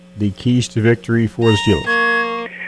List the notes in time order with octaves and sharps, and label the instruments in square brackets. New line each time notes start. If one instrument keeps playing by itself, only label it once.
[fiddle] A#5
[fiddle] A#3 [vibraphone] C#6 [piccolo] G#6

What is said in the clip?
The keys to victory for the Steelers.